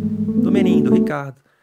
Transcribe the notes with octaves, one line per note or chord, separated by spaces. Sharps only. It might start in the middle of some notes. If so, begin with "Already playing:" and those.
Already playing: G#2 E3 G#3 A3
A3
B3
D4
F#4
A3
A3